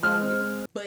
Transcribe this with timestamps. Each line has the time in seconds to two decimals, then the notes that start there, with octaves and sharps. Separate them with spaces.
0.03 G#3 F6
0.22 C4
0.40 C4